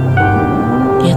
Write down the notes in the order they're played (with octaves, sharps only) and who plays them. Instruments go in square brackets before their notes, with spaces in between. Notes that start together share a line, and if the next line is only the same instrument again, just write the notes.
[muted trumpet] G4 [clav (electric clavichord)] F#5